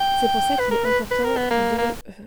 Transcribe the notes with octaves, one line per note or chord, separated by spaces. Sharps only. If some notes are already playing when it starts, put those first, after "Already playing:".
Already playing: G5
B4
A#4
B4
B4
A#4
B3
A#3
A#3